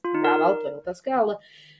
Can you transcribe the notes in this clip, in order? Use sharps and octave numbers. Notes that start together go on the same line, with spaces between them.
F4
D#4
A#4